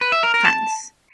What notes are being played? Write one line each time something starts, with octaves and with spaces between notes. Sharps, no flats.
B4
E5
A#4
A#4
A5